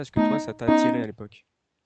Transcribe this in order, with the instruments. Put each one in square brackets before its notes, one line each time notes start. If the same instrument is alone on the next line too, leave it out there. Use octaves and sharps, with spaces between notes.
[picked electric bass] A3 B3 [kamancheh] D#4
[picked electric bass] B3 C#4 [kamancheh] D#4